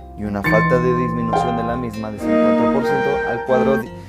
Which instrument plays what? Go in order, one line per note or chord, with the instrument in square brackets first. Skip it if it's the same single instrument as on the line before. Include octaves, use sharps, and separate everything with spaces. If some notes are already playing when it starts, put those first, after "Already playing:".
[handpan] E3 D#4 [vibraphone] C6 [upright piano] A6 C#7
[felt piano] G#4 F5 [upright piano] G5
[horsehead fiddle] A#3 D#4
A#4 G5
A3 G5